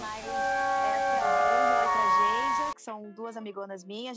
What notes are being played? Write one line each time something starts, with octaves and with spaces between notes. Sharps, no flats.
C#4 C#5 G5
G#4 D5 F5 F#5
C#5 A#5 C#6